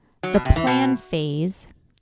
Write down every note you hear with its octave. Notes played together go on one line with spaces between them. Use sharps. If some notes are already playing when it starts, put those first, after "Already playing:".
F#3
B2
C3
E3
B2